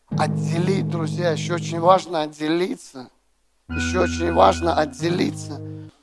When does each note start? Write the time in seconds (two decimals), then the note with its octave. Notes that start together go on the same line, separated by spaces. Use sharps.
0.11 A2 D#3 G#3 A3
3.69 E2 B3 F6 F#6 D#7
4.99 G#2 D#3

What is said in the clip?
отделить, друзья. Еще очень важно отделиться. еще очень важно отделиться.